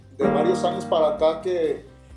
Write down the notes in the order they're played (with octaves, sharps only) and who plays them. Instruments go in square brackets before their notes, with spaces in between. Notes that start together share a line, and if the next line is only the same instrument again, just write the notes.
[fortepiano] D#3 G3 A#3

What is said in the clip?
de varios años para acá que